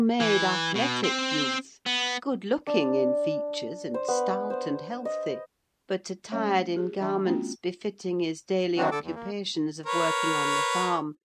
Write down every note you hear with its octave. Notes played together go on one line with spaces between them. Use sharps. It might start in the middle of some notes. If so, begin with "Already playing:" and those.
E3
B2
C4
B3
D4
C5
B3
C5
D#5
G3 A3 C#4 C#5 E5
G4 G#4
E3 G3 D4 E5 A5 C6
A3 B3 C#4 D4 F4 F#4
D#3 F#3 C4 D4 F#4
D3 A4 D6 E6
E2
A#3
A#4 B4 C#5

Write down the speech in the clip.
made, athletic youth, good looking in features, and stout and healthy, but attired in garments befitting his daily occupations of working on the farm,